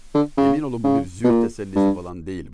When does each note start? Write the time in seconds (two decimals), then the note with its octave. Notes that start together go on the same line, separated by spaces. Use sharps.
0.15 D3
0.38 C#3
0.84 C#3
1.24 B2
1.30 A#2
1.76 G2